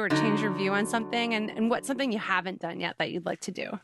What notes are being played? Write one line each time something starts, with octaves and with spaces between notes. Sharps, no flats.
D3 F#3 D#4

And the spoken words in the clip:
or changed your view on something? And, and what's something you haven't done yet that you'd like to do?